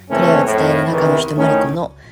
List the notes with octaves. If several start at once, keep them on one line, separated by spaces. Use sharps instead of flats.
C#3 E3 A3 A#3 C4 C#4
F2 A2
E2 C3 D#3 E3
A2 D#3 A3 C#4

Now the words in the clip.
クレイを伝える中の人まりこの